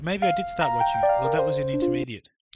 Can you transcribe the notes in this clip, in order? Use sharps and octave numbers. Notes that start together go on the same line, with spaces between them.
F5
A#5
G5
G5
D5
F5
A#4
C5
D4
F4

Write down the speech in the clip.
Maybe I did start watching it. Well, that was in intermediate.